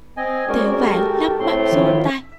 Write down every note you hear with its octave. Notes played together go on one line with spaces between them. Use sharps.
C4 D#5 G#5
G#3 C4 C#4 F#4 A#4 D5
G4 A4
A2 C4 C6
D#3 F3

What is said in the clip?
Tiểu vạn lắp bắp xua tay